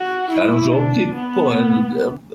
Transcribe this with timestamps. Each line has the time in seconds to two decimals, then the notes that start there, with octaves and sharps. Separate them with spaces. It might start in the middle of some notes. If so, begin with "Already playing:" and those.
Already playing: F#4
0.31 E4
0.73 D4
1.15 B3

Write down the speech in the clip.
Era um jogo que, pô, eu, eu